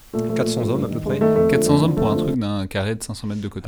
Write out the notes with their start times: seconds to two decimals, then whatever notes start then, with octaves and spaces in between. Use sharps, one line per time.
0.13 A#2 A3
0.29 F3 A3
0.44 A#2
0.60 F3
0.74 G2
0.90 D#3
1.05 G2 G#3
1.21 D#3 A3
1.36 F2 A3
1.51 D3 F3
1.66 F2
1.82 D3 F3
1.97 F2 A3
2.12 D3 F3